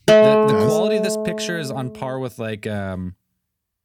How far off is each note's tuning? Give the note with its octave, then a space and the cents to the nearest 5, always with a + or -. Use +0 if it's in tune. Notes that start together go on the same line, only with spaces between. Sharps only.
A3 -35